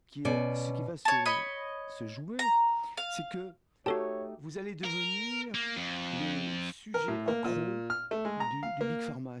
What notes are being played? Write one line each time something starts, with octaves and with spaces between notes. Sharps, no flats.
B2 C#4 D5
C#5 A5
C#5 D#5 B5
A#5
F5
A3 D#4 F#4 G4 A4 C#5 A5
A#4
A#3
F2
A#4
A2
A#3
A#2
F6
A3
G#3
A#5
F5
A#3